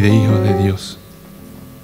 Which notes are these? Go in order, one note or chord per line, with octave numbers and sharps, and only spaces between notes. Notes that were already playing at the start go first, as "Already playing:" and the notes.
Already playing: A4
C4
F#3
G4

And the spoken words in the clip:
de hijos de Dios,